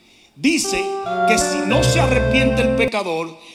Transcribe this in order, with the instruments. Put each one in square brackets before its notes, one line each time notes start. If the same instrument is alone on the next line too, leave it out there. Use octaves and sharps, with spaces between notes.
[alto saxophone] G4
[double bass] F#3 [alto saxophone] F5
[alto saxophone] D4
[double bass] C2 B2 [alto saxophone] C5
[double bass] C2 A3
C4